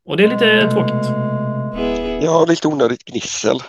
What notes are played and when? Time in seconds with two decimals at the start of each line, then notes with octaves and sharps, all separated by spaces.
0.23 B2 G#3
0.61 C3 A3
1.73 D1 B3 E4 G#4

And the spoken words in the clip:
Och det är lite tråkigt. Ja, lite onödigt gnissel.